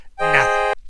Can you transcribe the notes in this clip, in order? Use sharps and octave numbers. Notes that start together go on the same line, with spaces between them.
G#4 C5 D#5 G5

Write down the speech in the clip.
nada.